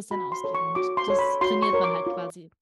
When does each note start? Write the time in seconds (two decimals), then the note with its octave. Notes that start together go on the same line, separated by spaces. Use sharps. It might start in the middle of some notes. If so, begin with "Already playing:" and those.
0.11 F#4 B5
0.32 C6
0.44 A4 C#5
0.55 C#6
0.75 F#4 D6
0.97 C6
1.08 A4 C#5
1.19 B5
1.41 F#4 C6
1.62 C#6
1.73 A#4 C#5
1.84 D6
2.07 F4